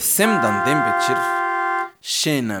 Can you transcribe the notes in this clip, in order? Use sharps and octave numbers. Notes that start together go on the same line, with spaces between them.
F4 G4 F5